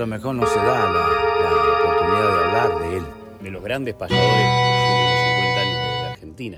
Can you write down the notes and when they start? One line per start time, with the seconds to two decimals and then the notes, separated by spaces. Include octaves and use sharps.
0.42 G#4 A4 F5 A#5 D6 D#6
4.10 B2 G3 F#4 B4 F#5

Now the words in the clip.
lo mejor no se da la, la oportunidad de hablar de él. De los grandes payadores de los últimos 50 años de, de Argentina.